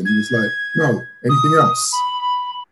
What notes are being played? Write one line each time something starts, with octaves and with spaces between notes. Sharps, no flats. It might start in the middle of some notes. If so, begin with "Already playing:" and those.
G#6
D#6
B5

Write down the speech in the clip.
And he was like, No, anything else